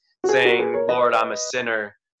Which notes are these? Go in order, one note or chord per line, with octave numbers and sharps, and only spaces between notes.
F#4
G#4
F#4 A#4
G#4 B4
A#4 C#5
B4 D#5